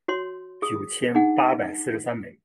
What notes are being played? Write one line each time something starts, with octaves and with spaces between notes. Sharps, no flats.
F#4 C#5 C6
G#4 D#6
D4 D#4 G#4 F#5